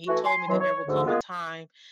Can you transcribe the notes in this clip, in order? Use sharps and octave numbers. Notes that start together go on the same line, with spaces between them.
E3 A3 F#4
G#5 C6
B2 E3 F#3
C#5
D2 G#2 D3
G#3 A#3 B3 F4 G#4